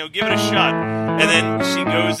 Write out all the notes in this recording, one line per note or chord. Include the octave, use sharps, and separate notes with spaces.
A3
A2 G#3
E3 A3
A2
E3
G#3
A2 A3
F#3 C#4
A2 D#4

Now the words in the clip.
know, give it a shot." And then she goes